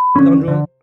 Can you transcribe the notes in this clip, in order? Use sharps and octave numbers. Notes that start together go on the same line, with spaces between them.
F2 D3 C#4
D3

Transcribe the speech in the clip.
当中